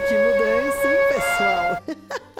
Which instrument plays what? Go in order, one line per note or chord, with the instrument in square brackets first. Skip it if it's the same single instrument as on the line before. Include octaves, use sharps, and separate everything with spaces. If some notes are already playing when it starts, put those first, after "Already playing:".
Already playing: [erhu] C#5
C#5
F5